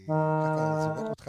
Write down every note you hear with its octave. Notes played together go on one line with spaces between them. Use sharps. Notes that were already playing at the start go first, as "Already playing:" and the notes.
D#3
A3